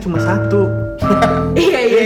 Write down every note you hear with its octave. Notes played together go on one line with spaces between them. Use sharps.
A2 E4 D5 F6
E1 C4 D#5 D6 E6
A4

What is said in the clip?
cuma satu. iya iya